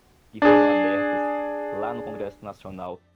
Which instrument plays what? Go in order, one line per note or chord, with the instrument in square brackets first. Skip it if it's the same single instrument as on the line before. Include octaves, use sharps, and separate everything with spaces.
[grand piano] D4 G#4